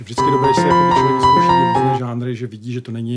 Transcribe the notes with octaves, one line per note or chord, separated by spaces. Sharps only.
C3 B5
A#5
F3
B5
A#5
C3 B5
B5
F3
A#5
C3 G#5